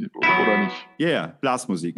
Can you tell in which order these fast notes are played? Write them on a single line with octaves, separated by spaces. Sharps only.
E4 B3 F#3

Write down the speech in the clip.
oder nicht Ja, yeah, Blasmusik.